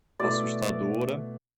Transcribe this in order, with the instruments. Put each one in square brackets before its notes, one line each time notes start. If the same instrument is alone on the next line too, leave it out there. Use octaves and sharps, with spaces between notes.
[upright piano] B2 A3 E4 B4 [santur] D5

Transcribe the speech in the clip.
assustadora,